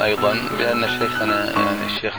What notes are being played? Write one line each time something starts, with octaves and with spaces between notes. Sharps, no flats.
B2 E6
F#6
E6
G#3
F#6
E6
B2 F#6
E6
F#6
E4
E6
G#2 C#6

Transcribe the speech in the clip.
أيضا بأن شيخنا يعني الشيخ